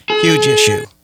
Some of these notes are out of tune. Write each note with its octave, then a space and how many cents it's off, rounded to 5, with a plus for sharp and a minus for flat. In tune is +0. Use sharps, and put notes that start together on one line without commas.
G#4 +45